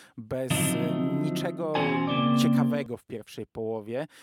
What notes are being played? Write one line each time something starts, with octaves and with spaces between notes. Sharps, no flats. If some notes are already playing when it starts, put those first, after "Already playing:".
D3 F3 F#3 A3 C4 D#4
B2 E3 C#4 F#4 C5 G#5
C#3 A#3 C4 D5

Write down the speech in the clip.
bez e, niczego ciekawego w pierwszej połowie.